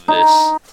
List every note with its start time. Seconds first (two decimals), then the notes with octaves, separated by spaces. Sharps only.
0.08 D#4